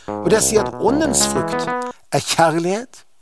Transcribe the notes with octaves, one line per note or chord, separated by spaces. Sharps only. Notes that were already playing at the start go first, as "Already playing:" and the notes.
G#2
C2
C2
B2
B2
C#2
C#2
G#3
E3
B3
B3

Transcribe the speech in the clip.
Og det sier at åndens frukt er kjærlighet,